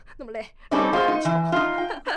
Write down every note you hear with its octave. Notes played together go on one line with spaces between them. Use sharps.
G3 C4 C#4 D#4 A4 D5
G#3 F4 F#4 C5
D#4
E3
D#4 F4
G5